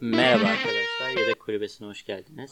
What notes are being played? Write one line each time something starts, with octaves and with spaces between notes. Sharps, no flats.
E4
A#3
A3
A3
C4
A#4
C5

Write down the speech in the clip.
Merhaba arkadaşlar, Yedek Kulübesi'ne hoş geldiniz.